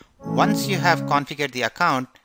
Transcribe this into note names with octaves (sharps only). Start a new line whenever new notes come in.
E3 A3 C#4
C#3 G#3 C#4